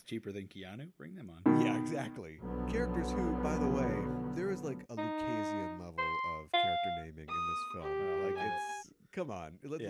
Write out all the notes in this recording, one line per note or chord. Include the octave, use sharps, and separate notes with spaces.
B2 D#3
B1 D3 F3 F#3 B3
D#4
C6
F5
D#6
G4
G#5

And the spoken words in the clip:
It's cheaper than Keanu. Bring them on. Yeah, exactly. Characters who, by the way, there is like a Lucasian level of character naming in this film. Oh, I like love it. it's come on, Let, Yeah.